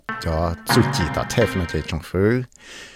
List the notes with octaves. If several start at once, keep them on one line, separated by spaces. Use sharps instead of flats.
A3
A#2 C#3 F#3 G#3 C4
C4
C4 A#4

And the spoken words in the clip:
cho suy chỉ tạo thêm nó chỉ trong phứ